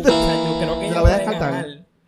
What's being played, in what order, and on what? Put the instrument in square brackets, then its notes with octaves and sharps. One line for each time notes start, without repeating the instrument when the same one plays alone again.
[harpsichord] E3 A#3 E4